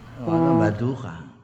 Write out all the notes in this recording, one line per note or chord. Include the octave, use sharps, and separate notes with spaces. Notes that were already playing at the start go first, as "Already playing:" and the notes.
E3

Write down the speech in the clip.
waktu baduka